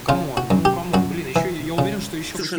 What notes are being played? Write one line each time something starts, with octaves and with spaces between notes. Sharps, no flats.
C#3 F4
F#4
F#2
G4
F#2 F#4
E3
C#3